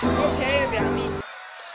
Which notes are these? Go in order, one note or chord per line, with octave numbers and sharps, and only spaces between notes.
F1 E2 C3 E3
E2 D3 G3